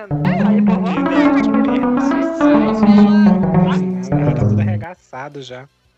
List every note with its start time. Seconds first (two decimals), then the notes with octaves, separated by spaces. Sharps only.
0.11 D3
0.25 F#3
0.39 G#3
0.68 F#3
0.97 C#4
1.06 E4
1.16 D4
1.25 C#4
1.40 A3
1.54 C#4
1.68 B3
1.83 B3
1.97 C#4
2.11 E4
2.41 D4
2.54 A3
2.68 A3
2.83 G#3
2.98 G#3
3.26 F#3
3.43 E3
3.54 F#3
4.12 D3
4.27 B2
4.41 G#2